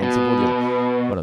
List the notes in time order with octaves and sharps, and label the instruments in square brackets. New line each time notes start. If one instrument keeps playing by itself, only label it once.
[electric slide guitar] B2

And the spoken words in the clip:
Donc c'est pour dire. Voilà.